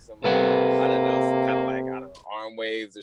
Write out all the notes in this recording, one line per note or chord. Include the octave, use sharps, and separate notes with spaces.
C3 A#3 A4 B4 F#5